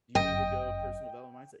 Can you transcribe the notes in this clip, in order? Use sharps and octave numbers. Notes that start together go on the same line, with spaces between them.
G1 F#2 D#5 G5